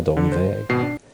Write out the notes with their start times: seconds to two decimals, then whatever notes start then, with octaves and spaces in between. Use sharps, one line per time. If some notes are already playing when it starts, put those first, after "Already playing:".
0.17 D3
0.32 C5
0.69 G#1 B2 C7
0.82 D4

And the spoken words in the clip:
dem väg.